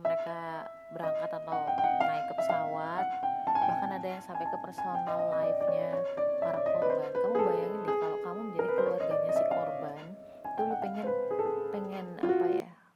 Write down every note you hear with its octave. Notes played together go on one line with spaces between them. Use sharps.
E5
D#5
F#5
G5
G5
F#5
F5
E5
F5
F#5
G5
A5
G#5
G5
G#5
G#5
A5
G#5
G5
D#5
D#5
D#5
D5
D5
C#5
C#5
D5
E5
D5
D#5
B4
C5
B4
G#4
A4
G#4
A#4
B4
C5
C#5
D#5
D5
D#5
E5
F5
G#5
G5
F#5
F5
C5
B4
G#4
A4
G#4
F4
F#4